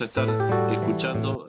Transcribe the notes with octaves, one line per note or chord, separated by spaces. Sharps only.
A2 B4
A4
G4
G3 F#4 A4
E3
A2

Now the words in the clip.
a estar escuchando